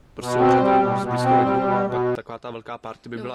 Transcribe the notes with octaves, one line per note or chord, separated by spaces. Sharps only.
B2
C4
G3
B2
B2
C4
G3
B2
B2